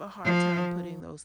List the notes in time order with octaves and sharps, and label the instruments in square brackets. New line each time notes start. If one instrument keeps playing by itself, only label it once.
[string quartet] F3